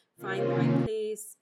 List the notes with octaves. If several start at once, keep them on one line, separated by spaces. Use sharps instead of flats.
C3 D#3 A#3 C#4 F4